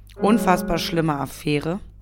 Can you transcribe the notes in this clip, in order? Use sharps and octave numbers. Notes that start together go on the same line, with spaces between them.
F#3 G#3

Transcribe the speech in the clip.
unfassbar schlimme Affäre